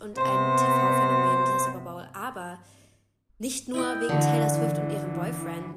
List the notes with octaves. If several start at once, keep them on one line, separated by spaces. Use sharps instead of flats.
C3 B3 C5
E4 D#5 G5
D3 E3 F#4